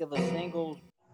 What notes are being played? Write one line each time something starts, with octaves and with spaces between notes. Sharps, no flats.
C3 F3 F#3 A#3 B3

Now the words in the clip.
of a single